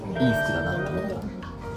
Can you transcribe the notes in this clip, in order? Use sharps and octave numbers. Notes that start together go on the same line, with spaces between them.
D3 D4 A#4 E5 G6
D#5